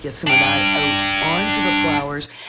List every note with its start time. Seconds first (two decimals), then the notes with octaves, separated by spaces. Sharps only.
0.27 D4 G5